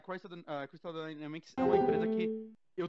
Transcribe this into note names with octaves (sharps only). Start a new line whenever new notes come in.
C4
G#3
G4
B3
A3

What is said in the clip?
Crystal, a Crystal Dynamics é uma empresa que eu